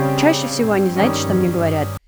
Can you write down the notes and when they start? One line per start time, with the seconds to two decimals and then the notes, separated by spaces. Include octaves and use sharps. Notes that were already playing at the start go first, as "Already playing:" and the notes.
Already playing: C#3 G3 C4 G4 C#5
0.68 G2
0.96 D#3 G3 C#4
1.26 F2
1.54 G2